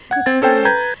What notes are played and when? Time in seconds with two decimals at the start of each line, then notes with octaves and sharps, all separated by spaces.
0.11 F#5 G#6
0.26 C4 G#6 A6
0.42 C#4 A4 C5 G5
0.65 B4 A#5 G6 G#6